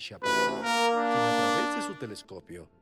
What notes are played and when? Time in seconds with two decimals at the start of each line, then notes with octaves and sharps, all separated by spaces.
0.22 A1 D2 C3 B4
0.62 A#3 A#4
0.95 D4